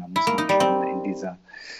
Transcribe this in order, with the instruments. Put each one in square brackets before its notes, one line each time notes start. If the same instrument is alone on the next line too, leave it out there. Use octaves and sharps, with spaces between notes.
[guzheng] E4
A#3
D#4
G3
C4